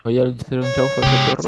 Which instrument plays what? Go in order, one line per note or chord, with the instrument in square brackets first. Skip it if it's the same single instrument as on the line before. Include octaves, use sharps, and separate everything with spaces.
[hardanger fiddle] C#5
[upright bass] C3 B3 [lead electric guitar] G#3 G4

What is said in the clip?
Oye, ¿será un chaufa ese perro?